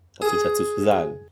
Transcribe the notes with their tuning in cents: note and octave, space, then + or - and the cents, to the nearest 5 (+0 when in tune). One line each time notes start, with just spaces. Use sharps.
G#4 +10